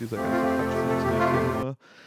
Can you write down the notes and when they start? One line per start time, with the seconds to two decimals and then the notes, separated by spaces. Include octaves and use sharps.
0.16 F2 F3 A3 C4 G4
0.32 F4
0.45 G4
0.60 F2 C3 A3 A4
0.75 G4
0.89 A4
1.04 F2 C3 A3 G4
1.19 F4
1.33 G4
1.48 A2